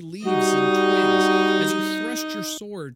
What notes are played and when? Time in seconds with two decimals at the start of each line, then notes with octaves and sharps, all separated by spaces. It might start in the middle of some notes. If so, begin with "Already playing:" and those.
0.25 G3 D#4 F#4 D#5